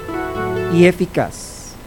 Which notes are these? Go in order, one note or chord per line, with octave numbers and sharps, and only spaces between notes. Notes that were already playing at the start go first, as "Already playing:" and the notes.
Already playing: F#2 E3 F#4 A4 B4
E4
F#4
A2 F#3 A3 F#4
A4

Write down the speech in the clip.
y eficaz.